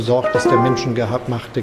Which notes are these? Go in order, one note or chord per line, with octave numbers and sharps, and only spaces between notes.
D#5
B4
F4
G4